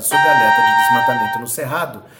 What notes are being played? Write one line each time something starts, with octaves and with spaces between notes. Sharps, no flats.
G5 A#5